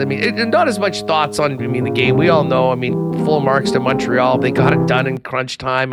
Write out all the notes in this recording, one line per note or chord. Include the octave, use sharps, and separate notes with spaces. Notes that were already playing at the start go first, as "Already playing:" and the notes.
Already playing: G#2
A#2 C#3
A#2 C#3
G#2 C3
E3 G3
E3 G3
C4
G3 A#3
F3 G#3
G3 A#3
G#3 C4
C4
A#3 C#4
C#3 F3
C3 E3